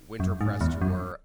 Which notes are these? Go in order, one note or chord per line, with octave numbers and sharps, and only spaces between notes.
F#2
G#2
E2
F#2